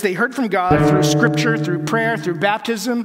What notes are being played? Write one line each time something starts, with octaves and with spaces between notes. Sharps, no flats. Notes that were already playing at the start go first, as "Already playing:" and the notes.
D3 D#3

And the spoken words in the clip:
they heard from God through scripture, through prayer, through baptism,